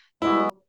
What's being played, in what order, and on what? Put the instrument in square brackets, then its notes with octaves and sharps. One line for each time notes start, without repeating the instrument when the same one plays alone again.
[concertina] G#3 B3 F#4 [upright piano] E4